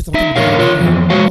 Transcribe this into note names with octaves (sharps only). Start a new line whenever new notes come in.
D#4 E5
E2 D3 F#3 A#4 C#5 F5
F4 C#5
F2 E3
G#3 F#4 C#5 F5